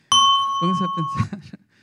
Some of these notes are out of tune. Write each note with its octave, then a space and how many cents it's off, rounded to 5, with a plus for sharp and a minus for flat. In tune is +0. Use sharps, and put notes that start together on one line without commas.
C#6 -15